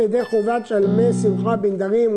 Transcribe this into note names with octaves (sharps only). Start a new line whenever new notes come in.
A5
B1